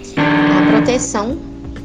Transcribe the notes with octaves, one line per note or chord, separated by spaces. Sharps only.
D#3 D4